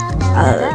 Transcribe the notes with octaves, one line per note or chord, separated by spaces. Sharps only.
F#2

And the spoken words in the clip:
呃